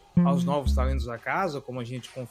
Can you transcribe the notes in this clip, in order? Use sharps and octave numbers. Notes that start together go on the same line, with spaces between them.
F3
C#2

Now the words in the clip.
aos novos talentos da casa, como a gente,